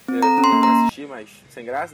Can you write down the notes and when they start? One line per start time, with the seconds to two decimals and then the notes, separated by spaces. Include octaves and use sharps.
0.08 C4
0.22 A4 A#5
0.38 C#4
0.44 C6
0.52 A#3
0.63 A#5
0.68 A#3